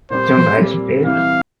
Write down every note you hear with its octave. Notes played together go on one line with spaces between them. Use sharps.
A#2 G3 C4 C5
A#2 G3 C4
C2 C3 E3 F5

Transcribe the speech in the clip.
Zum Beispiel.